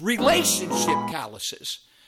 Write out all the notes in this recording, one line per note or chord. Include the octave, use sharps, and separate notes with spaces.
G#2 F#3 B3
A#2 G#3 B3 A#5
B5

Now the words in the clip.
relationship calluses.